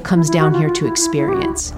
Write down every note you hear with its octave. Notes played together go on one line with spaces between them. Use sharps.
E4
E4
F#4
F4
F4
E4
E4
E4
G4
F#4
E4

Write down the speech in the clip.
comes down here to experience.